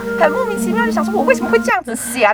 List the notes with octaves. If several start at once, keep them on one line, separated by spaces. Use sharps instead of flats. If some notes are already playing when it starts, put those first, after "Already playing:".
Already playing: G3 A3 A#4
A#3
A3 A4
D#4
F4
F4
A#3 D#4
F4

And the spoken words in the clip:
很莫名其妙，就想说我为什么会这样子写啊？